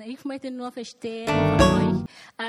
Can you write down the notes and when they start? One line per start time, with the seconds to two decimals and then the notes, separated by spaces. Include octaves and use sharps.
1.27 G1 D#3 A3 A#3 D4
1.59 C2 F#3 E4 C#5 C#6